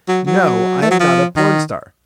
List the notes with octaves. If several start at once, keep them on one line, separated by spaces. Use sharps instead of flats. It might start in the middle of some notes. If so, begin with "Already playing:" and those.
F#3
F#3
A3
F#3
F3
D#3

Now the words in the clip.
No, I am not a porn star.